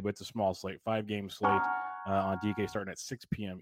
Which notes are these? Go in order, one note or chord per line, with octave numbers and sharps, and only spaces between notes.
F#5 G#5 A#5 C#6 F6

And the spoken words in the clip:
But it's a small slate, five game slate uh, on DK starting at 6 p.m.